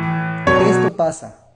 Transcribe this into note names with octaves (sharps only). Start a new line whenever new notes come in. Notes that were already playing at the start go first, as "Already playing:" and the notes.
Already playing: A2 E3
B2 F#3 C#5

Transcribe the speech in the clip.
esto pasa.